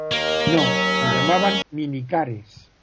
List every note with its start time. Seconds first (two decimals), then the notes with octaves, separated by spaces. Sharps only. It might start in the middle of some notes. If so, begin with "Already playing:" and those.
Already playing: D#3
0.12 D#2 A#3
0.58 F#3 C#4
1.04 D#2